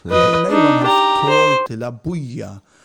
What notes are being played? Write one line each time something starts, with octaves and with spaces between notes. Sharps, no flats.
B4 D#5
D4 D#4
G4 A#5
C5